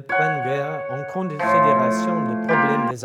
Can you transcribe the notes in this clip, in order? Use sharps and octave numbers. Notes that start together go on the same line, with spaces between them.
C#5 F#5
A2 F3
A#3 F4 G4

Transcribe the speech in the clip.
prenne guère en considération les problèmes des